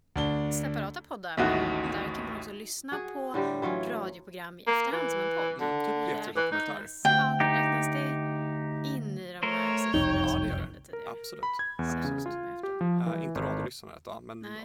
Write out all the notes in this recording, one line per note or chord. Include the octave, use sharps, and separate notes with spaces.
D2 D4 G7
A1 D#2 A2 D#4 F#4 E5
F#4 G#4
A2 D3 G3 G4
E3 F#3 C#4 F4
A#3
E3
D3
E3
D#4
D2 G5
D#4 G4
A3 A#4 C5 C#5
F#1 C2 F2 D#4 G5
A#4
B5
G#6
E2
C#3
F4
G4
F3
E3
G#1